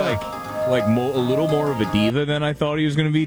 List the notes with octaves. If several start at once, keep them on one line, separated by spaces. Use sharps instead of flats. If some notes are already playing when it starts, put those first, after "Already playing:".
Already playing: D#3 G#4
A#3
C4
G#4
G#2 D#3 G#4
F4
G#4
F2 C3 D#3
G#4
A#4
G#2 D#3 G#4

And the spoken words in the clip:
like like mo- a little more of a diva than I thought he was gonna be